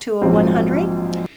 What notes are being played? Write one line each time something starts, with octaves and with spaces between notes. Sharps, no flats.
A#1 G#2 F#3 C4